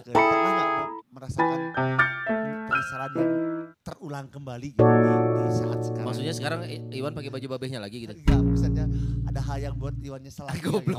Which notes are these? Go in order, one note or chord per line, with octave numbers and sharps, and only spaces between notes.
E4 G#4 A4 G5 A#5 B5 C#7
E3 G5 G#5 B5 A6
C3 G6
D6 F6 G6 A6 C#7
A3 E5
E6 F6 G6 D#7
E3 D#4 E4
A#2 D#4 F#4 A4 C#5 D5
A#1 C#3